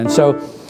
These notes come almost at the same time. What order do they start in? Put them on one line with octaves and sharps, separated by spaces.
D4 E4 A4